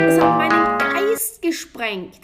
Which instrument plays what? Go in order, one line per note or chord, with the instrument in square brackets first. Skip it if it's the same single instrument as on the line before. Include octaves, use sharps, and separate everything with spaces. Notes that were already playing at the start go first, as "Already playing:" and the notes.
Already playing: [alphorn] E3 [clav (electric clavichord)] G4
[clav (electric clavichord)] A#2
G#3
C#4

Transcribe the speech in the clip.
Es hat meinen Geist gesprengt.